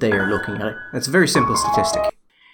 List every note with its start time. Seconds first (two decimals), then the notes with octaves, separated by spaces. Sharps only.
0.12 G#6
0.20 F#6
1.35 C#6
1.54 C6
1.64 G#5
1.74 E5
1.93 D#5